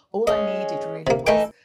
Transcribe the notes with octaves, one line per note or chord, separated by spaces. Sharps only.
G#3 C#4 D#5
C3 A#3
E3 A3 D#4 A4 G5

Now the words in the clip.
all I needed really was